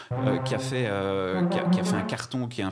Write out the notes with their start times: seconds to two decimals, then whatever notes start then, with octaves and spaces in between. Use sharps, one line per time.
0.11 B2
0.17 C3
1.33 F#3
1.39 F3
1.50 G3
1.55 F#3
1.65 F3
1.71 F#3
1.86 G#3
1.95 A3